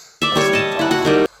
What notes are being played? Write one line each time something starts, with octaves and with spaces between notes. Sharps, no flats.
D5 E5
G3 C#5
D#5 A5
E4 F#5
F#4 F#5
G3 D#4 A#4